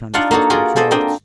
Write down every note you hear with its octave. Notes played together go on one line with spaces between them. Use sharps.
D4 D#4 F4 D5 F5 F#5
A#3 D#4 F#4 A4 C#5
F4 F#4 G#4 A#4 D5
G#4 A4 C5 D5 D#5
A#3 C4 D4 D#5 G5